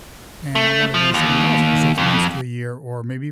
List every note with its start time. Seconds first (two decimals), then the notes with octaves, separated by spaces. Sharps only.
0.55 A3
0.94 F3
1.14 D#2
1.98 F2